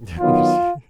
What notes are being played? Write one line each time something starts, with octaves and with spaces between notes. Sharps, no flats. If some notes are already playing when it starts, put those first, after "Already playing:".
D#3 F#3 B3 F4